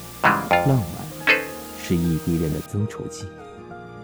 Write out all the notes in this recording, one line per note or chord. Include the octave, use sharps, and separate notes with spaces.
G#2 C#3 E3 G3 G#3
F2 F4
C#4 D#4 A4 B4 C5